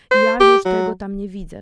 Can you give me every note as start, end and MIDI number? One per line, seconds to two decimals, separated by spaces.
0.11 0.33 72
0.40 0.57 67
0.65 0.90 54